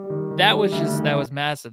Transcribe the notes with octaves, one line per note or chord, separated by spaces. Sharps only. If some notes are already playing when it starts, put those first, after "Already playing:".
Already playing: G3
D#3
D#3
G3
D2
D#3